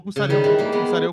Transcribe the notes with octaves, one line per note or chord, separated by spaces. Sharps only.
C#3
D#3 G3
E3 G#3
G3 A#3
G#3 B3